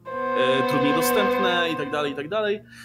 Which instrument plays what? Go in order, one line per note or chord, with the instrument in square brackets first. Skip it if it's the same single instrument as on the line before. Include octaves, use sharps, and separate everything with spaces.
[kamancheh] B3 C5